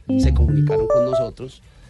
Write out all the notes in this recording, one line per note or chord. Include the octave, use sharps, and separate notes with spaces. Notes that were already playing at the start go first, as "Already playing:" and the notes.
C4
C#2
D2
D3
A4
D5
E5